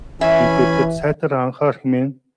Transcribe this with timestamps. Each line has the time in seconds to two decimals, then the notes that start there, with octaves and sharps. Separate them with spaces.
0.21 E3 C#4 E5 G#5 B5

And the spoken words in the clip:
биелүүлэхэд сайтар анхаар хэмээн